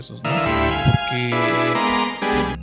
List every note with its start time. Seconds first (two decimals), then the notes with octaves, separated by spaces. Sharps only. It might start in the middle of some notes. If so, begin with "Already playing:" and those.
0.25 D3 E3 A#3 F5 D#6 E6
0.46 D2 A2 G3 E4 B5 C6
0.71 F5 G#5
1.32 D4 E4 G#4 B4
1.75 G#3 A#3 B3 A#5 C6 D6
2.22 G3 G#3 B3 D4 G#4